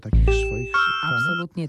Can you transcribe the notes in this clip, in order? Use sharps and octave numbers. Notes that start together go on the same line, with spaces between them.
A1
G4 E7
C#6 E6 F6 G6